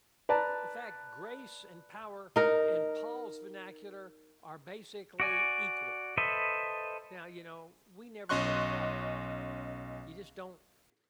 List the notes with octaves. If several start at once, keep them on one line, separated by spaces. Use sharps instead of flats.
B4 D5 A5 A#5
D#4 A#4
F#4 D5 G#5
A4 B4 C5 D#5 E5
B1 C#4 D#5 C6 C#6 F#6